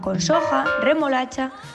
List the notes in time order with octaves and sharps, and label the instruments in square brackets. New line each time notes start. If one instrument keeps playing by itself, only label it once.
[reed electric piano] E3 F#3
[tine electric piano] D5 D#5 [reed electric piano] A#5 B5
[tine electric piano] C5 D5 [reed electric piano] F6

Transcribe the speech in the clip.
con soja, remolacha,